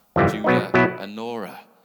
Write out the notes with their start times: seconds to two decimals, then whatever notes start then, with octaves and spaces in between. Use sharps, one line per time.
0.16 G1 F2 C3 E3 G3
0.44 B2 F#3 B3 D#4
0.74 B2 F#3 B3 E4